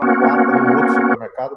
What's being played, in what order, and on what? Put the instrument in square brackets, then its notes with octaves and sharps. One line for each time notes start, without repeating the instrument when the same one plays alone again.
[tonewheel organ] A#3 B3 C#4 F#4